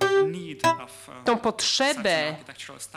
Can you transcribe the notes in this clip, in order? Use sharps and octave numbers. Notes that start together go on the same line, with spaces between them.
G4
E4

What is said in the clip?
tą potrzebę